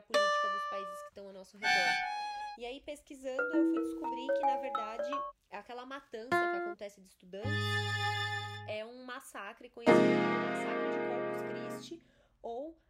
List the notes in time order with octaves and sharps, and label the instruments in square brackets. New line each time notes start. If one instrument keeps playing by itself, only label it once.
[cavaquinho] D5
[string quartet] F#5 G5 A5 F#6 G#6
G#5
[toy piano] B4
E4
A#4
A#5
C#5
G#5
E6
D5
C#6
[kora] F4
[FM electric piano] G#2 [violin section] G#4 A6
[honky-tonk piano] C3 F3 G#3 A#3 D#4